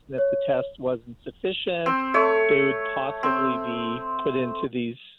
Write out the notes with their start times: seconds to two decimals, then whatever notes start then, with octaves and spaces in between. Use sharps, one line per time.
0.18 C#5
1.86 C4
2.14 A3 C#5
3.23 C4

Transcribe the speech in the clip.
And if the test wasn't sufficient, they would possibly be put into these